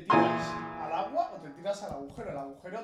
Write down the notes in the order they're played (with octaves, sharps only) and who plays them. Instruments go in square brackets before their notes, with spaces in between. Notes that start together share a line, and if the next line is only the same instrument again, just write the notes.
[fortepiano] A#2 E3 G#4 G#5 A#5 C6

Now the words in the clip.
tiras al agua o te tiras al agujero? El agujero